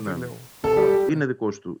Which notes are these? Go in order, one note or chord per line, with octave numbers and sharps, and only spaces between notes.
A4
G3 G4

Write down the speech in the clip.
Ναι. λέω. Είναι δικός του.